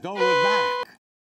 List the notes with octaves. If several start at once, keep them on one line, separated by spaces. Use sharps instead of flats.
B4 C6